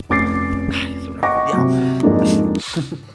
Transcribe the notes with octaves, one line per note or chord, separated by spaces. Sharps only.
F1 C#4 D6 A6 C7
D#5 F#5 C#6 D6 A#6
C3 F#3
F2 G#2 G#3 A#3 D4 D#4